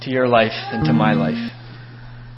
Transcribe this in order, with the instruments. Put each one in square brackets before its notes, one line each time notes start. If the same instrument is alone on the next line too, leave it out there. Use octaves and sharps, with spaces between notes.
[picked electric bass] D#3 [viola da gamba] A#3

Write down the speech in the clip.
to your life and to my life?